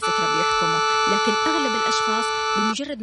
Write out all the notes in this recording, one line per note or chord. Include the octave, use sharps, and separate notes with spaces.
A4 D6 E6 F#6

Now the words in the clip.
فكرة بيحكموا لكن أغلب الأشخاص بمجرد